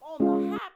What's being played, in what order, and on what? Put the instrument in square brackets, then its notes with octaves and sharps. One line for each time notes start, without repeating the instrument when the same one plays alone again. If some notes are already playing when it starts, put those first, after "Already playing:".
[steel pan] G#3 C#4 F4